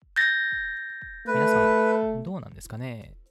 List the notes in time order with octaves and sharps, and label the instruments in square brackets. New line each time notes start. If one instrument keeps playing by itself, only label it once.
[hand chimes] G6 A6 A#6
[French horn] A3 [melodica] B4